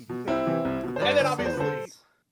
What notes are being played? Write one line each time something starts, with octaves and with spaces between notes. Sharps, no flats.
B2
C2 C4 E4
C3 E3
C2
B2
C5
G2 B4 D5
D3
E2 D5
C5
B4
D3 A4 C5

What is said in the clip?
Um, And then obviously-